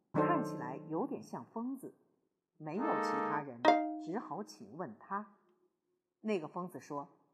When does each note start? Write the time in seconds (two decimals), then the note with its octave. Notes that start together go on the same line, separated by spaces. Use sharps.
0.14 D#3 F#3 D4 D#4 A4 C5
2.77 G#3 A#3 D#4 A4
3.65 D#4 F5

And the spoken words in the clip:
看起来有点像疯子。没有其他人，只好请问他。那个疯子说